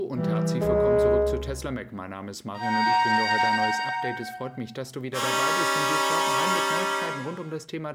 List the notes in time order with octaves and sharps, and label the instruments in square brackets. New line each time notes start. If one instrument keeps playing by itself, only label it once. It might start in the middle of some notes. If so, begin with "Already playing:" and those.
[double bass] E3 G3
[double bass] C#2 [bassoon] G#3
[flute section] F#5 G6 [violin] A#5
[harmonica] G3 C#4 D#4